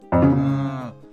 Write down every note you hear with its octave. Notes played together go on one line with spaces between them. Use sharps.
F2
C#3
C#3